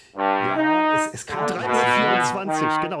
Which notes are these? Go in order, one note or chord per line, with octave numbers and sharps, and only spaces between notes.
G2
D#4
D3
B2
D#3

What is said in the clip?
Ja, es, es kam. 3.24 Uhr, genau.